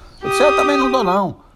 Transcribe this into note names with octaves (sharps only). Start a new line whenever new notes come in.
G4 D#6